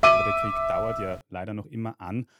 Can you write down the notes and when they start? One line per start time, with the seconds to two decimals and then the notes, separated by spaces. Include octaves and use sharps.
0.03 E5 D6 D#7